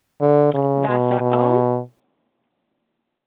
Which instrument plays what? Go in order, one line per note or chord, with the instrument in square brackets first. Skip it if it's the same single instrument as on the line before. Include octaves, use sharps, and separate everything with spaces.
[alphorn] D3
C#3
B2
B2